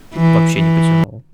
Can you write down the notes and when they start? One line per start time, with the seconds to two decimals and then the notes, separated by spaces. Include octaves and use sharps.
0.14 E3
0.58 E3